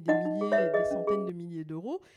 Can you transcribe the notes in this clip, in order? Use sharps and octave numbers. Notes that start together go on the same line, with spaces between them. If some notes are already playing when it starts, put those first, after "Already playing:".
D#4 D#5 F#5
D#4
G#4
C#5 E5
B4
G#4 D#5
C#4
G#4